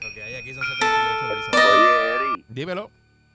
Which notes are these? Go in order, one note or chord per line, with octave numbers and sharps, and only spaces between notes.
D#7
F6 D7 D#7
A4
D5 D#5 D6